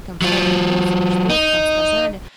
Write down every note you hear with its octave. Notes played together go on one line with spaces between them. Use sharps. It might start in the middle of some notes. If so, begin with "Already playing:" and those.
F#3 F4
D#4